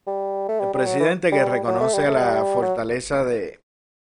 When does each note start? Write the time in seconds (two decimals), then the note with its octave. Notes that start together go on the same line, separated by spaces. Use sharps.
0.07 G3
0.49 A3
0.60 G3
0.74 G3
0.87 F#3
1.00 E3
1.32 G3
1.49 G3
1.67 F#3
1.81 A3
1.94 G3
2.08 A3
2.21 G3
2.62 F#3